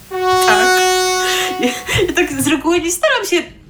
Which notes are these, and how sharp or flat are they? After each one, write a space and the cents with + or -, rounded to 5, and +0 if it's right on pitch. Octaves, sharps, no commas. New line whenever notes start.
F#4 -5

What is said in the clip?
Tak. Ja, ja tak z reguły nie staram się